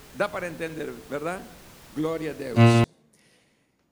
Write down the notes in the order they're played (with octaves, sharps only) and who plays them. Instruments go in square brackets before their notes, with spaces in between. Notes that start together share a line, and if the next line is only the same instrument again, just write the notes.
[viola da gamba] A#2